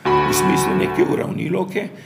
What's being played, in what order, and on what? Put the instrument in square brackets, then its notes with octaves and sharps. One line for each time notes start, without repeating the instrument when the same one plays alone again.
[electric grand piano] D2 F#4 B5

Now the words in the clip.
v smislu neke uravniloke,